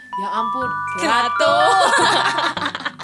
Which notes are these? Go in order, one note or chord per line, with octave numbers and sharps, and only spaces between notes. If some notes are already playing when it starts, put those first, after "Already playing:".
Already playing: A6
B5
D6
F#6
D7
D6
F6
A6
A#5
A#5
D6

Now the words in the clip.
Ya ampun, gelato.